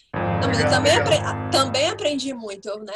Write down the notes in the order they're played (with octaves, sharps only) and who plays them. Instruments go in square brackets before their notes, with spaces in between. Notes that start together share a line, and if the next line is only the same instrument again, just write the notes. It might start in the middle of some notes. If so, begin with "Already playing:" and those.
[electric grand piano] G#1 F2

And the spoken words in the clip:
Não, mas eu também, aprendi, também aprendi muito, né?